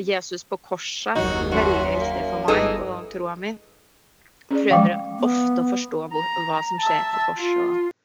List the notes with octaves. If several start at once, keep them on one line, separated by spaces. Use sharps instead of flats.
F#1 D#2 F#3 D#4 F#4
F#2 F#4
A#3
G1 E3 D#4 G#4 A4
C#4 G#4 D5
E3 F3 G#3 F5 G5 D6
B3
A#5
E5 A5
F4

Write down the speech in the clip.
Jesus på korset, veldig viktig for meg og troa mi. Prøver ofte å forstå hvor, hva som skjer på korset og